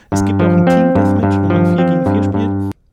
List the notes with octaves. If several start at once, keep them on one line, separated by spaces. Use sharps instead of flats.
G2
F3
C4
G2
G2
F3
C4
G2
G2